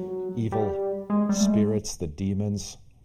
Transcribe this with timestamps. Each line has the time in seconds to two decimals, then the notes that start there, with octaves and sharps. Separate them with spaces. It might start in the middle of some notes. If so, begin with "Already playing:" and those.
Already playing: F#3
0.52 G3
1.10 G#3
1.29 G3
1.40 A3
1.48 G#3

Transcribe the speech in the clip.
evil spirits, the demons,